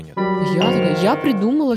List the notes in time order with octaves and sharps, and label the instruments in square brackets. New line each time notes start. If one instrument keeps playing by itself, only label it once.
[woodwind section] A#2 D5 B5 [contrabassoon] F#3 [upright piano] G3
[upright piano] G1 C5 F7 [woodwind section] G#2 D#3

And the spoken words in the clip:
нет. Я такая, я придумала,